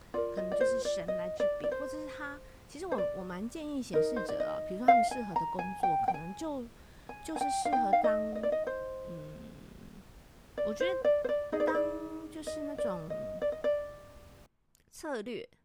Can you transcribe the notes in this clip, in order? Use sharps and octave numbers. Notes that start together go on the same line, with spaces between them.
F4 A#4 D5
D#5
D5
C5
D5
D#5
D5
D5
C5
C5
D5
D#4 A#4 D#5
C5
D5
D#5
F5
G#5
A#5
G#5
G5
G5
G#5
G#5
G#5
G5
F5
D#4 G#4 G5
F5
D#5
D#5
D5
D#5
C5
D5
C5
D5
C5
D5
D#4 G#4 D#5
D5
C5
D5
D#5
D5
D#5
D5
D#5
D5